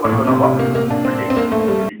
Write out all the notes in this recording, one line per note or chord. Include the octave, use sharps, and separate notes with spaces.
A2
A#2
C3
C3
A#3
A#3
D4
C4
C4
A#3
A3
G3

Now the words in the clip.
mereka nopo pendekar. Jadi